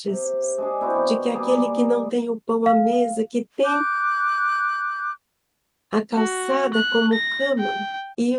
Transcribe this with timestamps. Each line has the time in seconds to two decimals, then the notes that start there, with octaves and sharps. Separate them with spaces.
0.07 C3
0.58 G#3 D4 G#4
0.81 C4 E4 F#4 G4
0.95 D#3 B3
1.34 G3 A#3 G#4
2.66 F5
3.63 D6 F#6 G6
6.16 F#4
6.74 F#6
7.13 A#6
7.59 G5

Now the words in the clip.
Jesus, de que aquele que não tem o pão à mesa, que tem a calçada como cama e